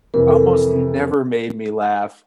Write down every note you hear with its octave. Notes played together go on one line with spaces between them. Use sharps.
F2 C3 E3 A#4
A4